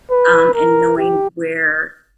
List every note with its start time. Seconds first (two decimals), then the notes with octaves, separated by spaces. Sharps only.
0.11 B4
0.54 A#4
0.98 G4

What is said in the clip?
um, and knowing where